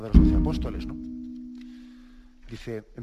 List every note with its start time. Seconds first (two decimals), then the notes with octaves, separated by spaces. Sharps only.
0.14 B3 D#4